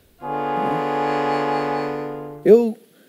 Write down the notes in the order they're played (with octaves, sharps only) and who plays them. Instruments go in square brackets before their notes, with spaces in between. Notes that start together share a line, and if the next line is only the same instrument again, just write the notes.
[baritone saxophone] D3 [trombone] B3 [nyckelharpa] F4 G#4 [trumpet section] C#5 G#5